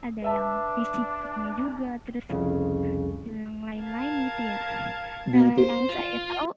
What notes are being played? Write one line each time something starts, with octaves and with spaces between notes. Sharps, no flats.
D4 B4 E5 A5
C2 F2 C#3
A#4 F5 A5 G#6
C5
F4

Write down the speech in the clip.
ada yang fisikanya juga, terus yang lain-lain gitu ya. di Nah, yang saya tahu